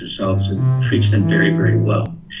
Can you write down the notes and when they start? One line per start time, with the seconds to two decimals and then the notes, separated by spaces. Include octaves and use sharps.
0.22 G2
0.59 C3
0.89 G#2
1.23 E3
1.60 A2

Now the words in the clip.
herself and treats them very, very well.